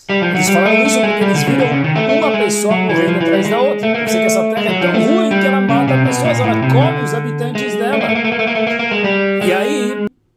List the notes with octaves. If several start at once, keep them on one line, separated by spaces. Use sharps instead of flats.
G3
F3
F#3
G3
A3
A3
G#3
G3
D3
C#3
D3
C#3
D#3
A3
A3
A3
G#3
F#3
E3
F3
E3
G3
G#3
A3
A#3
A3
G#3
F#3
F3
A3
G3
C#3
C3
B2
A#2
A2
C3
D3
G#3
A3
A#3
A3
A#3
A3
A#3
A3
A#3
A3
A#3
A#3
G#3
G3
G#3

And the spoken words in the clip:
Eles falaram isso porque eles viram uma pessoa morrendo atrás da outra. Então, sei que essa terra é tão ruim que ela mata pessoas, ela come os habitantes dela. E aí,